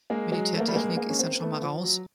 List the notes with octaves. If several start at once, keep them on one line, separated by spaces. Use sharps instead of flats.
G#3 A#3
F#3 G#3
A3
A#3
G3 A3
G#3 A#3
B3
G#3 A#3
C#4
A#3 C4
C4
A3 B3
F3
F#3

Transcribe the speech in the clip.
Militärtechnik ist dann schon mal raus.